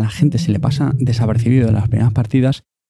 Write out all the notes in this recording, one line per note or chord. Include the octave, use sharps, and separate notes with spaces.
F3
E3
D#3
D3
C#3
B2
A#2
B2
A#2
A2
G#2
A2
A#2
G#2
A2